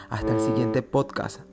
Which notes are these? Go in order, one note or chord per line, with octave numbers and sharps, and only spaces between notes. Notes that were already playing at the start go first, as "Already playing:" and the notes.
A2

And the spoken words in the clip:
Hasta el siguiente podcast.